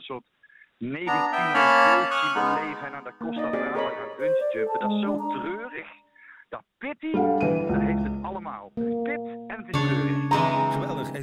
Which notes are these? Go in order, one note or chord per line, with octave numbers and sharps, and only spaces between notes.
B3 D4 A#5
B3 E5 G5
A#3 C#4 C#5 A5 B5 F6
C#6 D#6 F6 F#6
G#3 B3 D#4
A#3
D#4 D5 D#5
C4 G4 G#4 D5
G#4 A#4 C#5 D#5 B5
C5
D5
A4
A5
G#3
D4
A#5
G3 D4 A4 F5 F#5
E3 D#7
C#2
A#3
C#3 D4 C#5
E3 G#3 C4 A#5